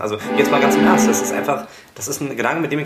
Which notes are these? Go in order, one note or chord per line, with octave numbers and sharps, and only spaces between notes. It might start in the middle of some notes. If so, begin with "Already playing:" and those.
A3 B3 D4 G4 G#4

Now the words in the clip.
Also jetzt mal ganz im Ernst, das ist einfach, das ist ein Gedanke, mit dem